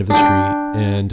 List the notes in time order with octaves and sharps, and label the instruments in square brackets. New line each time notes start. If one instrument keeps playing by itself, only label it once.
[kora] D4 G5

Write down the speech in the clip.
of the street, and